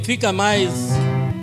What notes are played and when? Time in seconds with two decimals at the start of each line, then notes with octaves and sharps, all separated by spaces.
0.54 B2
0.89 C3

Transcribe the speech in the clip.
fica mais,